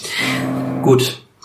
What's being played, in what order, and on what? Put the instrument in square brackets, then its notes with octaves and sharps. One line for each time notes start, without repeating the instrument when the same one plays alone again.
[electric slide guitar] F#2 A2 C3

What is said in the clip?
Gut.